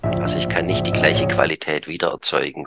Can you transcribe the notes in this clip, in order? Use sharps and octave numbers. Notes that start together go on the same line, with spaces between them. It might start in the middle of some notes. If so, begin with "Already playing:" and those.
A#1 E5
A#1
A#1
A#1 E5
A#1 D#5
A#1 C#5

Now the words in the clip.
Also ich kann nicht die gleiche Qualität wieder erzeugen.